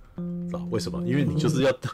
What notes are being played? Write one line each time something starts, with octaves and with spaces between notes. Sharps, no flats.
F3
F3
D#3
D3
D#3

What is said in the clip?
知道为什么？因为你就是要，